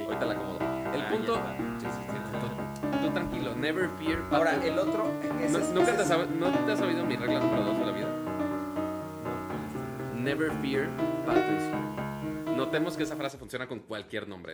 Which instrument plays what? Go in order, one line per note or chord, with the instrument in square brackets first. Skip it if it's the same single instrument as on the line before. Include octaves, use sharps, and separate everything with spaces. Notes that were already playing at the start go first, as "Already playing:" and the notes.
Already playing: [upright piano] E4
C2
D#4
C2
C2 E4
C2
A#2
C2
A#2
C2
C#2
C#2
C#2
C#2 D4
C#4
C#2 D4
B2
D#3
F#2
F#2
D#3 D4
C#4
F#2
D#4
D#3
E4
D3 D4
D4
D#2
D4
D#2
D#4
D#2 F4
D3
D3
C#4
B2 D4
B2
C#2
B2 D#4
E4
C#2 D#4
E4
B2 D#4
D#3 D#4
F#2
D4
F#2
F#2 D#4
D#3
F#2
D2
C3
C3
D#3
D2
C3
D#3 E4
D#3
F4
F#4
D#3
C#2
C#2
D#3
D#3 E4
D#3
D#3